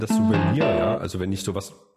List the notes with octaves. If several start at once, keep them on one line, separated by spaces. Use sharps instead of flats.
A3
G2 D#3 E3 D4 C5 G#5
G#3 F4 A4 C#5 D5 E5